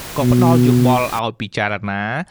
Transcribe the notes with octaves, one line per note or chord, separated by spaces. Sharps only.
B2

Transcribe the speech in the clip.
ក៏ផ្ដល់យោបល់ឲ្យពិចារណា